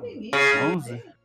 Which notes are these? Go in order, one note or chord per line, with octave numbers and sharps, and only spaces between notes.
C#3